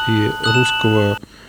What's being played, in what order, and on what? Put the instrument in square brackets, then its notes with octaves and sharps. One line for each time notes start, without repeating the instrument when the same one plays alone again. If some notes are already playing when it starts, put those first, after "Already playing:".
Already playing: [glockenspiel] A5 D#6 F#6 F#7
A5 D#6 F#6 F#7
E7
F#7